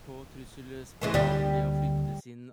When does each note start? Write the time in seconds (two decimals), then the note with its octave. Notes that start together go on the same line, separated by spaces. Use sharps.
1.01 A2 E3 G#3
1.14 D2 D3 G3 A#3 G4